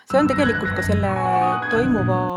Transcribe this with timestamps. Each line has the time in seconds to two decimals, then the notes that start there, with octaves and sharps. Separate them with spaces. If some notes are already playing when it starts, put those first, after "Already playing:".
0.10 F#2 E6
0.22 G#2 E6
0.32 F#2 A#6
0.39 G#6
0.43 G#2 F#6
0.54 G#2 F#6
0.65 F#2 A#6
0.75 E2 A#6
0.83 F#2
0.92 G#2
1.00 A#2
1.09 C#6
1.16 G#5
1.25 F#5
1.33 C#6
1.41 D#6
1.52 F#6
1.62 G#6
1.73 B2 F#6
1.81 C#3
1.89 B2
1.98 A#2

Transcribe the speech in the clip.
see on tegelikult ka selle toimuva